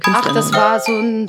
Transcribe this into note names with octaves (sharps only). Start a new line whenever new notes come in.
G#5 B5 D#6 G#6 D7
D#6
C5 E5 G5 D#6 F6
A5 D7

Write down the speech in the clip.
Künstlernamen. Ach, das war so, ein,